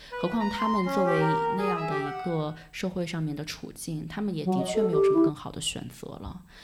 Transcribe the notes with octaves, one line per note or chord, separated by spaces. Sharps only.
B4
A#5
C6
C#4
G4
A#4
G#4
E5
G4
F#5
F#3
D#5
A4
G4
E4